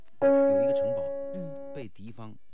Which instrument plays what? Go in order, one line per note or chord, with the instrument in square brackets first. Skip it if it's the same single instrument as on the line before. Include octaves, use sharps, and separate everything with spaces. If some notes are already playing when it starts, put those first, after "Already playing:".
[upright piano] C#4